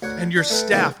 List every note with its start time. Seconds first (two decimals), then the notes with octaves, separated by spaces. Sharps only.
0.03 D2 C#5 F#5
0.36 D4
0.50 A3 A4 B4 G5
0.71 C#3 E3 G#3 A#3 C#4 D#4